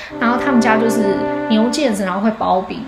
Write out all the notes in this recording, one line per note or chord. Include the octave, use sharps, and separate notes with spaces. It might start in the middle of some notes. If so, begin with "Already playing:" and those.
C3 D4